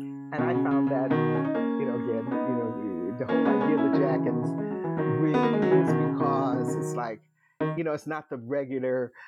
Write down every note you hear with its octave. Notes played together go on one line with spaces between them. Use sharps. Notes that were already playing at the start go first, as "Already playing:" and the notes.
Already playing: C#3
B2
C#3
C#3
C#3
B2 D#3
C#4
D#4
A#3 C#4
C#4
B3 D#4
A#3 C#4
G#3 B3
A#3 C#4
C#4 E4
D#3 F#3
C#3 E3
B2 D#3
C#3 E3
G#3
F#3
E3
D#3 F#3
B3
A#3
G#3
F#3
C#3 E3
B2 D#3
C#3
B2 D#3
C#3
B2 D#3
D#3 F#3
D#3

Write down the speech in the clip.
and I found that, you know, again, you know, the whole idea of the Jackins we, is because it's like, you know, it's not the regular,